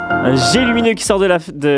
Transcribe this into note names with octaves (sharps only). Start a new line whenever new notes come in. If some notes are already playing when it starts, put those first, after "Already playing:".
Already playing: F2 F5 F6
F2 F3 F5 F6
F5 F6
F#6
F6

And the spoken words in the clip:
un jet lumineux qui sort de la,